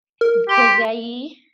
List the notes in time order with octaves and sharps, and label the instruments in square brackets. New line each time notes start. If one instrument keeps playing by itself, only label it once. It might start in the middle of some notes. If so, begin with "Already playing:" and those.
[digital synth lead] A#4
[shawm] G4 [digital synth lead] C6